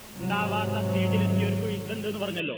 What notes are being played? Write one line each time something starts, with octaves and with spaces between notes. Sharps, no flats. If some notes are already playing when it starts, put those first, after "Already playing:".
G#1 C3 F#3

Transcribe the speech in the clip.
ഉണ്ടാവാത്ത സ്റ്റേജിലെത്തിയവർക്ക് ഇതുണ്ട് എന്ന് പറഞ്ഞല്ലോ.